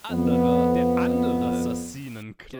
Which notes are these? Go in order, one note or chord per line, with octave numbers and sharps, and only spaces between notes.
F2 B3